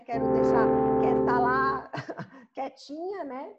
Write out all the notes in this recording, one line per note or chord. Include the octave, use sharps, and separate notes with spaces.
D2 C3 C4 G4 A4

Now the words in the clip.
Quero deixar, quero estar tá lá quietinha, né?